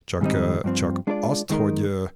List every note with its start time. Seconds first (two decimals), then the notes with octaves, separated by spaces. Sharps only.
0.21 G#2 D#3 G3 C4 D#4
0.64 G2 F3 C4
1.07 G#3 D4 F4 A#4 D5
1.50 D#3 G#3 D#4 A#4